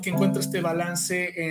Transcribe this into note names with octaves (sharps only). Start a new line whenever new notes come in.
D3 G3 C4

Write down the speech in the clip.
que encuentra este balance